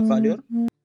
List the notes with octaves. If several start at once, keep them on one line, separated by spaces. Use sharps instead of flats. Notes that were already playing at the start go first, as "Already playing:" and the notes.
Already playing: A3
A#3